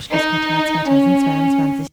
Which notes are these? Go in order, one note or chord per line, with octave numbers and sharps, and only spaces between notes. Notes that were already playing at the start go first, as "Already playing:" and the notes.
D#4
C#4